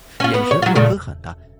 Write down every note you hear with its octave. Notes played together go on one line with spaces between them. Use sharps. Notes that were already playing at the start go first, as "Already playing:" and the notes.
C#4 F4
B3
C#5
F#3 F4
A#2 C#3 A3